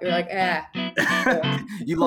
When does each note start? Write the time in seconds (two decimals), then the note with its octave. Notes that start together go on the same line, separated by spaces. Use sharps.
0.05 F#3 B3 E4
0.41 F#3 B3 E4
0.75 F#3 B3 E4
1.09 F#3 B3 E4
1.43 C#3 F#3 B3 E4 A4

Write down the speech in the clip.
You were like, ah. you Cool.